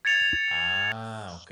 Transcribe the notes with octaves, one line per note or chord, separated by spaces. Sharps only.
G#6 A6 C#7 F7